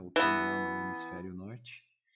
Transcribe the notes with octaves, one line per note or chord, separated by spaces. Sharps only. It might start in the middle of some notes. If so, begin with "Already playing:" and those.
E3 B3